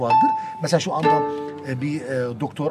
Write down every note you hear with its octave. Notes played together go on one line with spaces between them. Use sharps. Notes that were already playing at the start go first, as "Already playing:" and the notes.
A5
D4 A4